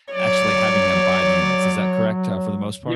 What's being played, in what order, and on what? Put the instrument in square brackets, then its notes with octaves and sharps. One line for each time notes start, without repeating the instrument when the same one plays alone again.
[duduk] F#3 [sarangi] C#5 [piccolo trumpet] D5